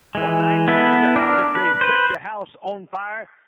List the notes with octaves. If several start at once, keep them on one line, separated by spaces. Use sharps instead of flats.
E3 G#3
B3 E4 A4 B4
D4 A#4
B4
B4 C5